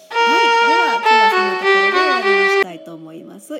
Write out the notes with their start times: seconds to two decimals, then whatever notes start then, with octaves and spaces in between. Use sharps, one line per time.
0.12 A#4
1.03 A4
1.34 F#4
1.64 G4
1.94 F#4
2.24 G4